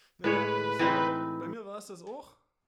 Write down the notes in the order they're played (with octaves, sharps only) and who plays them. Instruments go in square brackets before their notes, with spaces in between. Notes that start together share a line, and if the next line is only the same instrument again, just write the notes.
[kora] A2 G#3 C#5 [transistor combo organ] B4
[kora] E3 C4 D#4